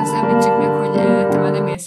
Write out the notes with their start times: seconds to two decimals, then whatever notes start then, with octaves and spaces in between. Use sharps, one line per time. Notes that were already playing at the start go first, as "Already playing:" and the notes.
Already playing: D3 G3 A#3 A5 B5
0.22 G3 A#3
0.58 D3
0.94 G3 A#3
1.30 D3